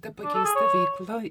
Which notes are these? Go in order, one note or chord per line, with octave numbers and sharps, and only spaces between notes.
D4
A4
G#4
C#5